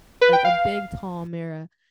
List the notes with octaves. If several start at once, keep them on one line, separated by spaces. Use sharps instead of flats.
B4
G5
F5